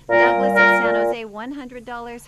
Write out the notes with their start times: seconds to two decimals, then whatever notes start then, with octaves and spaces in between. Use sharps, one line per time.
0.09 A#2 A#4
0.33 G3
0.57 A#2 A#4
0.80 A#2